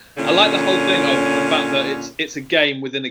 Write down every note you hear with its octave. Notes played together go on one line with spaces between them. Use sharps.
A#2 D3 C#4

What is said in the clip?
Yeah. I like the whole thing of the fact that it's it's a game within a